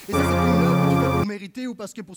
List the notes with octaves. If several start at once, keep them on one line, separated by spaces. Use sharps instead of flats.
F2 C#3 F3 D6